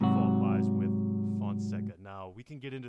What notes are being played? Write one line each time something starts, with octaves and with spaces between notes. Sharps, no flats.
G#2 C3 F#3 F#4